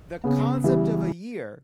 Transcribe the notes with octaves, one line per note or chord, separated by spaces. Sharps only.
C#3 B3
E3 G3